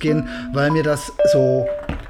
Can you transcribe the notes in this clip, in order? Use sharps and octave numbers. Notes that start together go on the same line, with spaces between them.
B3
B5
D5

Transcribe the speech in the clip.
gehen, weil mir das so,